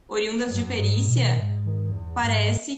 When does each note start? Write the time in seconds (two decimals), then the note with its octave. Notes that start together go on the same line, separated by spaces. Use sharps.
0.47 F#2
0.75 G#2
1.03 B2
1.32 G#2
1.90 E2
2.18 G#2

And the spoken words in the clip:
oriundas de perícia, parece